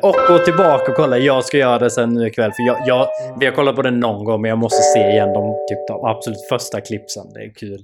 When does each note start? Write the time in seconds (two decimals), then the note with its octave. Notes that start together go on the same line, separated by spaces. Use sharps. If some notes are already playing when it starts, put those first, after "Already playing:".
0.13 C5 E6
2.49 A5
2.80 D#5
3.19 C3
4.71 G4 A4 C#5 D5 F#5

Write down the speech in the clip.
Och gå tillbaka och kolla. Jag ska göra det sen nu ikväll. För jag, jag, vi har kollat på den någon gång, men jag måste se igen de, typ, de absolut första klippsen. Det är kul.